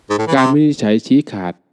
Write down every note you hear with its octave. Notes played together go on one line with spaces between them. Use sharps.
G#2
A2
E3
C3